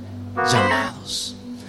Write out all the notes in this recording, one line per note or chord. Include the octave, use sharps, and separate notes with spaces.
A#3 B3 F#4
C5 G5 B5
A3 C4 C#5 A#5